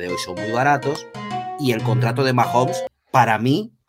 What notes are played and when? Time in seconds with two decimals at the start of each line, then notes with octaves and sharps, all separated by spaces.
0.09 C5
0.37 D#4
0.82 A#4
1.14 G#3
1.31 F#4
1.79 B2
2.43 F3
2.68 B3